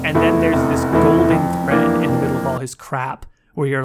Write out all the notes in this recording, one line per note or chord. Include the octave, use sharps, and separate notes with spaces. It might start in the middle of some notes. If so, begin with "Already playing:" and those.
Already playing: F1
E2 E3 A3 E4
F1
E2 E3 A3 E4
F2
E3 A#3 D4
F2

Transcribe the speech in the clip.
And then there's this golden thread in the middle of all his crap where you're